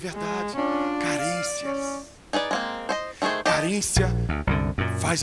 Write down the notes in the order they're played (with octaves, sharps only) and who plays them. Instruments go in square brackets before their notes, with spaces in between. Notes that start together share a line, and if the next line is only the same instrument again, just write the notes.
[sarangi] G#3
[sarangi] C#4 [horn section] D4 F4
[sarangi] D5
[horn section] F5
C#4
[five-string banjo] D#4 G#4 B4 D5
G#3 A#3 C4
C5 C#5 D#5
D#3 A3 B3 G#4 C5
G4 D#5 A5
[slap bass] A#1
D2
C2 F#2 D3
F#2 A#2